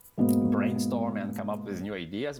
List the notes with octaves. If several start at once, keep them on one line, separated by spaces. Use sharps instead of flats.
G#2 B2 A#3 B3